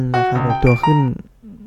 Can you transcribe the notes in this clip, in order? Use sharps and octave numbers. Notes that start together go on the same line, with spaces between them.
F#4
C#2
G5
D7
A#5